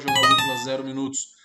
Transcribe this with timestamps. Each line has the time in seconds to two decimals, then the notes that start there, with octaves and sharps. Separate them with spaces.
0.08 G#5
0.16 B5
0.23 D#5
0.31 D#6
0.39 A5